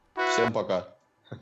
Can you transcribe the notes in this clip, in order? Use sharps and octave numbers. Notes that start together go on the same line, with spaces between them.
E4 F#4 B4 E5